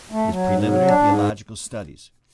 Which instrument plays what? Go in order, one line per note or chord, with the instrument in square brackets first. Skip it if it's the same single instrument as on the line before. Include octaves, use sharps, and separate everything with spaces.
[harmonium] A3
F#3
G#2
F#3
D4
G#2